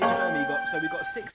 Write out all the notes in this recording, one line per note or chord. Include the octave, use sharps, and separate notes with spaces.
A#3 C#4 A#4 G5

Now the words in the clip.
Major it? Domo, you got so we've got six